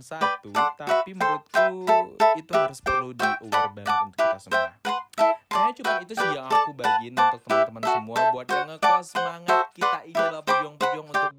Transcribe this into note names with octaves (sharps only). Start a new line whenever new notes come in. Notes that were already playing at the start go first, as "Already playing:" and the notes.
B4 D5 G5 B5
A4 D5 F#5 C6
F#4 B4 E5 B5
A4 C5 G5 C6
B4 E5 G5 C6
A4 E5 B5
A4 E5 B5
G4 B4 E5
G4 C5 G5 D6
F#4 C5 E5 G5
A4 D5 F#5 B5
D5 F#5 A5 D6
E4 G4 B4
C5 E5 G5
B4 F#5 A5 C6
E4 A4 E5
D5 A5 C6
F#4 B4 E5 G5
G4 B4 D5 G5
A4 D5 A5
B4 F#5 A5
C5 F#5 A5 D6
E4 G4 B4 E5
F#4 A4 E5
A4 C5 E5
F#4 C5 F#5
D5 F#5 A5 D6
C5 F#5 C6
F#4 A4 C5 E5
B4 D5 F#5 C6
E4 G4 B4
C5 G5 B5 D6
C5 F#5 B5
G4 D5 G5 C6